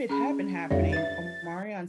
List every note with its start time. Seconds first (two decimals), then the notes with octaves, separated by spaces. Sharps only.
0.09 C#4 G#4 B5
0.71 F2 D3 G3 C#5 E5 F5
0.92 B4 E5 A6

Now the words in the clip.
it had been happening, Omarion